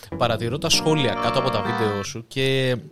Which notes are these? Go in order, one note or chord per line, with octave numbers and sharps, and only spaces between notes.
G1 F#2 E3
B1 F#3 A#3 D4
D5 C#6 E6 D7
G3 B3 G6 A6 B6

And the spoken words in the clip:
παρατηρώ τα σχόλια κάτω από τα βίντεο σου και